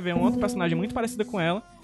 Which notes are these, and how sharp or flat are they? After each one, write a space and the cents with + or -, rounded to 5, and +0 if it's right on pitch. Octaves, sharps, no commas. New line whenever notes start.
B3 -10